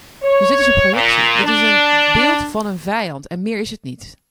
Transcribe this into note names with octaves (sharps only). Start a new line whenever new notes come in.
C#5
A#2
D4